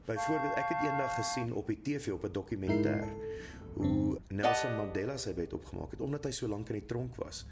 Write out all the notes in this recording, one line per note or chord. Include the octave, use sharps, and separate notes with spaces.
F5 A5 C#6 G6
G#2 G#3 D#4 E4 A#4 C7
A4
F2 C#3 C4
G4 B4 D5 D#5 F#5 A5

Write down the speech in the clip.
Byvoorbeeld, ek het eendag gesien op die TV op 'n dokumentêr hoe Nelson Mandela sy bed opgemaak het omdat hy so lank in die tronk was.